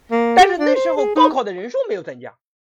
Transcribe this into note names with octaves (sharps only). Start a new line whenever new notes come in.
A#3
G4
D4
C5
G#4
D#4